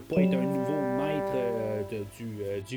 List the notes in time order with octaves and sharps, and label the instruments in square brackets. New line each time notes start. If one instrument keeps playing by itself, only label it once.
[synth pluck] F#3 E7 [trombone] G3